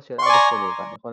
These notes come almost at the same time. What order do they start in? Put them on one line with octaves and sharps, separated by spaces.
C6 C#6 D5 G#5 A#5